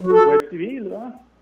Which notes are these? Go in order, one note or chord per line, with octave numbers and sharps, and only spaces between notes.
F#3
F#4
A4